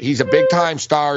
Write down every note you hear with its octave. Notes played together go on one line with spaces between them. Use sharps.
C5